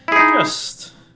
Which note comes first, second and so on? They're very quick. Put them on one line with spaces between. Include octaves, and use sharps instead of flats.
E4 G#4 D#4